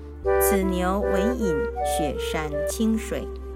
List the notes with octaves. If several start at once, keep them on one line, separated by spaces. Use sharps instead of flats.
G4 B4 D5
E4
G4 B4 D5
A#4
D5 F#5
A#4
D5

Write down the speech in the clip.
此牛为饮雪山清水。